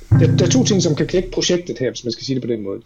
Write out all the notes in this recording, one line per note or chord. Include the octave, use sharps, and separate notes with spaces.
A2 C#3 E3 C4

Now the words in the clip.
der, der er to ting, som kan knække projektet her, hvis man skal sige det på den måde.